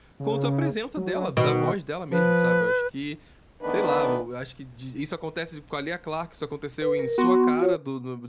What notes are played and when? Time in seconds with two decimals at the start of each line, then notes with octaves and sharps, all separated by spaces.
0.20 C#3
0.97 F#3
1.37 B2 D#3
2.12 F3 B4
3.61 D#3 E3 A3 B3 D4 B4
6.82 B4
6.99 A#4
7.18 B3 F#4 C6
7.59 F4 C#5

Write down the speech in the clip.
quanto a presença dela, da voz dela mesmo, sabe? Eu acho que sei lá, acho que isso acontece com a Lia Clark, isso aconteceu em Sua Cara, do, do,